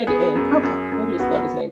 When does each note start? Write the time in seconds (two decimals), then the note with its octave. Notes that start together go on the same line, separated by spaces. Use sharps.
0.07 B3 G#4
0.35 F#2
0.63 F#2
0.92 F#2
1.19 B3 F#4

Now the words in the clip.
that. at the end. Okay. Maybe just spell his name